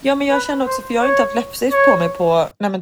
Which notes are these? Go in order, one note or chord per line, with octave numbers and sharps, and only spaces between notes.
B4
C5
C#5
C#5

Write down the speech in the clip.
Ja men jag känner också, för jag har inte haft läppstift på mig på nej,